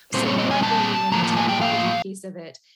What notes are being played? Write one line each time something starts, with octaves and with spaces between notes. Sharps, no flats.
A#2 G3 C4 C5
C#5
D#5
G#5
A5
A2 F3 A#3 A#5
A5
G#5
G5
F5